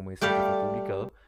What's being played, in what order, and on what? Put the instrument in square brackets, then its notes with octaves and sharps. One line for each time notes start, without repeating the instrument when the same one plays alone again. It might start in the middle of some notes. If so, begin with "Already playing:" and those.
[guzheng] G3 A3 G4 D5 F5